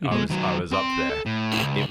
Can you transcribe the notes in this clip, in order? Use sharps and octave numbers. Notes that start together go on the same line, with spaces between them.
G#3
D#3 F#3
C4 C6
A4
A2
C#2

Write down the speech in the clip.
I mm-hmm. was I was up there. It